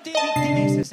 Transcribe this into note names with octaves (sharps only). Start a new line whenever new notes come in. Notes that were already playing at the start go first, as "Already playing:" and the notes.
D#5 A5
C3 D4 C7
D3 G3